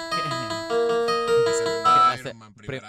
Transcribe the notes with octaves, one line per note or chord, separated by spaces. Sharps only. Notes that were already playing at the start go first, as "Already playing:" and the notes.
Already playing: E4
D#5
E4
E4
A#3
A#3
D#5
A#4
E4
E4
B3 E6